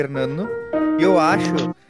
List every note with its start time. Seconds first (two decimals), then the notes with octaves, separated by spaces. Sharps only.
0.14 A#4
0.44 A#4
0.73 D#4
1.02 A#4
1.31 F3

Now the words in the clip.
Hernando. E eu acho